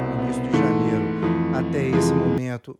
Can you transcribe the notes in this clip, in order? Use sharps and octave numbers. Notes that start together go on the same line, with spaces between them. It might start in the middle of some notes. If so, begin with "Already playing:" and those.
Already playing: C2 B2 C4
B3
G#2 E3 A3
F2 E3
F2 C3 E3 G#3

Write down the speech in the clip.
no início de janeiro, até esse momento,